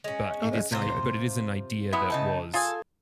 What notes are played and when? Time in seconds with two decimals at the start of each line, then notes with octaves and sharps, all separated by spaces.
0.04 G#3 C#4
0.72 C3 F4 C5
1.93 G#3 B3 E4
2.10 C#3 D#4 A5
2.54 F4 G#4 A4 G#5